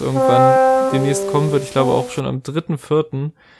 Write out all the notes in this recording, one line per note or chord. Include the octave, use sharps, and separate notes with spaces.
C4
G3
B3